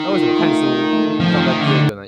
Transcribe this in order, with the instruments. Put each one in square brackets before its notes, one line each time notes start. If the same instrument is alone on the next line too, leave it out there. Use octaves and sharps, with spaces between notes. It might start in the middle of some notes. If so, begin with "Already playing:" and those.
Already playing: [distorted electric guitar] D#3
[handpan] F4
A3
D#4
A3
[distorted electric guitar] F3 [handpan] C4
[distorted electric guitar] D#3
[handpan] A3
[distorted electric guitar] D3
[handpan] D#4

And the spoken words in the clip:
那为什么看书放在第二个呢？